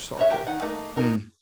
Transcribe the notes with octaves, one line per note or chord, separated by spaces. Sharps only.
F#4 C#5 E5
G4 A#4 G5
D#3 F#5
A3 A#3 D#4
D#4 A#4